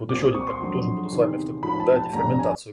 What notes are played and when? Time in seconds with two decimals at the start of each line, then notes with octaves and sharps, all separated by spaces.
0.09 C2 A#2 G3 C4 D6
0.22 D#6
0.35 C#6
0.47 C6
0.60 F2 D3 F#3
1.12 E2 C3 D#3
1.63 A1 G#2 F3 A3 B5
1.80 A5
1.96 A5
2.13 G1 F2 D3 G3 A#5
2.39 G#5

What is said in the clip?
вот еще один такой, тоже буду с вами в такую, да, дефрагментацию